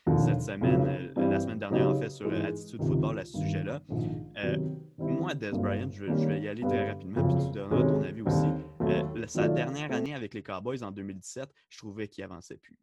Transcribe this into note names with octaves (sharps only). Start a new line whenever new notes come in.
E1 D#2 D3 F3
F1 F2 C#3 F#3
G2 E3 G3 C4
C#3 F#3 B3 D#4 G4
G#2 E3 G#3
C#2 C3 D#3
G1 G2 D#3
A#1 G#2 D#3
C3 D#3 F#3 B3 D#4
D#3 G3 C4 E4
G1 G2 D3 F#3 A#3
D#3 G3 A#3 C#4
G2 D3 G3 B3
F#1 F2 C#3
D2 C3 D#3 G#3 C#4
D#2 D3 G3 C4
D#2 D#3 F#3 A3
D#3 F#3 A3 D4 F4
A3 C4